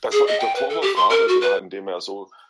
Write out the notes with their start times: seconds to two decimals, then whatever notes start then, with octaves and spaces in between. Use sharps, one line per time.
0.12 G#4
0.27 D#5
0.40 G5
0.56 B4
0.69 A4
0.82 G4
0.96 C6
1.10 A#4
1.28 F#4
1.41 B4